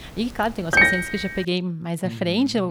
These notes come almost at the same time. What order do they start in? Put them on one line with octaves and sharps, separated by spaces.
G6 C#7 A#6